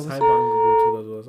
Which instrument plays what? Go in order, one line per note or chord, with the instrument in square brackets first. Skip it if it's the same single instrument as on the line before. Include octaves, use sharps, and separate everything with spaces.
[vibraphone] A4 A#5